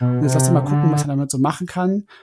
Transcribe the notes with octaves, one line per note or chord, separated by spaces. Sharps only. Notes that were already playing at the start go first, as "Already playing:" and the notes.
Already playing: B2
C3
D3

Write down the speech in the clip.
und jetzt lass uns mal gucken, was man damit so machen kann,